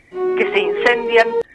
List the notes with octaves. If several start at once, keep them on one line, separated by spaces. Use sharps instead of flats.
F#4
G#4
A#4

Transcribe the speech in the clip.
que se incendian